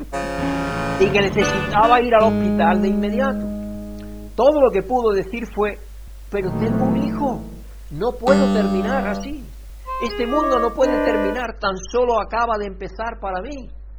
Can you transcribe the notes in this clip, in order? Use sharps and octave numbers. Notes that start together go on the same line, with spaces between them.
C#3 F3
E2 C#4
A1
F#1 D2
E2 B3 D4
A#2 D4
G#2 G#3
A#2 D#3 E3 F#3 A3
G2
C5
G#4
E4 D#5 D6
C#5
D4 B4 C5 D#5